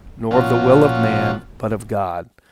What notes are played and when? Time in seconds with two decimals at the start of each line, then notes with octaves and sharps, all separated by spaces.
0.31 A#2 F3 C#4 F4 F#4